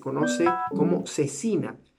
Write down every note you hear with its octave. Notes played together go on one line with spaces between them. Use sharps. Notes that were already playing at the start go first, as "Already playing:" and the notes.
B3 D5 G6
F#5 B5 E6 G#6
F3 G3 C#4 A4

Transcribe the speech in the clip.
conoce como cecina.